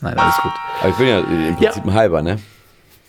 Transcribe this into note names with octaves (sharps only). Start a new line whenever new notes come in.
G5 A#5 C#6 E6 F6